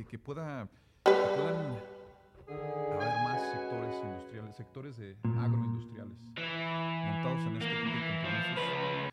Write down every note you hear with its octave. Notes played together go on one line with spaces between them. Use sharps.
G3 B4
D3 D#3 G#4
G#5
G#3 C#4 F#4 B4
A#2
E3
A#3
E3
F3
C#2 B4